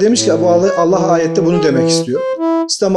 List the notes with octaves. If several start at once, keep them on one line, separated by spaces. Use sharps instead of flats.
A2
C#5
E3
G#4
E3
C5
E4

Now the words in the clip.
demiş ki bu Allah ayette bunu demek istiyor. İslam